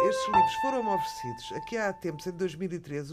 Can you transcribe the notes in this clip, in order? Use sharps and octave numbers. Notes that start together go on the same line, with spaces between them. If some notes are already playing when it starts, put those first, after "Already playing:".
Already playing: C5
A5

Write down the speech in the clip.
Estes livros foram oferecidos aqui há tempos, em 2013.